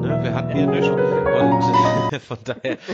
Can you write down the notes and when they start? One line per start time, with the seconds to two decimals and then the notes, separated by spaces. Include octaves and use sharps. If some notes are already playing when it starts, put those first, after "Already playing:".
Already playing: E2 B2 F#3 A#3
0.09 E5
0.53 C#3 F#3 C#4
0.68 G#4
0.82 A#4
0.97 B4
1.11 A#4
1.26 C#5
1.40 A#2 F#3 C#4 G#5
1.51 A#5
1.62 A#5
1.74 B5
1.85 D#5